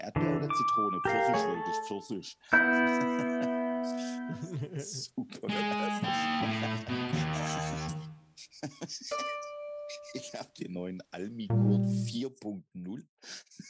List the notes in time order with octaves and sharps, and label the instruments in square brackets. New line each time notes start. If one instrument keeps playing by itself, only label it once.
[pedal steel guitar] D3 E3
D6
G4 A#4 F5
A3 G#4 C#5
A4
B3 E4 G6
[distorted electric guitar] G#3
A#3 G5
A2
B2
D#2
[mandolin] D5
[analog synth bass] A#2 [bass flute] G3